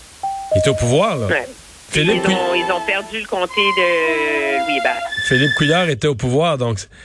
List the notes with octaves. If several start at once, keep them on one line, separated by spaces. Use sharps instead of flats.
G5
D#5
D#2 C4 E4 G4 A4 A5
C6
E4
F5
A6